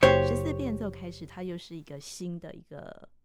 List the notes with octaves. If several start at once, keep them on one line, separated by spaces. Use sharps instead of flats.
F#1 G4 C5 C#5